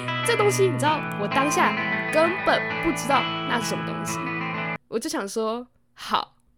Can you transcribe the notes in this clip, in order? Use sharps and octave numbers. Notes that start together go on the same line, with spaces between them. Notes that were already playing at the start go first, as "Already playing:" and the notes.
Already playing: B2
E4
D4
B2
A2 E3
A2 E3 C4
C4
A2 E3 B3
A3
B3
A2 E3 A3
G3
A3
A2 E3 D4
D4
A2 E3 E4
A2 E3
A2 E3
B3
C4
A2 E3 D4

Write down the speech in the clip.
这东西你知道，我当下根本不知道那是什么东西，我就想说好。